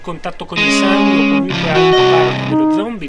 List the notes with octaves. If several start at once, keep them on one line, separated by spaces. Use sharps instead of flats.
G#3 C#4
C#2 F3
E3 F#4
C2 D#5
D#4